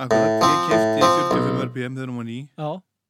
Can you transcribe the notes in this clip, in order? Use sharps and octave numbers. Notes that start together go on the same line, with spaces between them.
A2
F3 C4
A2
F3 C4
B1